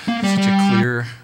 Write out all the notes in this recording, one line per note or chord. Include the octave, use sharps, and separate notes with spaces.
A#3
G3
G3